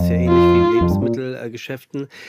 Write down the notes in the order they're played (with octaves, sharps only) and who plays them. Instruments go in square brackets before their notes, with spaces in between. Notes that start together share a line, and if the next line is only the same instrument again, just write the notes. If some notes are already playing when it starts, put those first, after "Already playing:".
Already playing: [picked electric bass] F2
[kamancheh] F4
[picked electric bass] F2
G2
A#2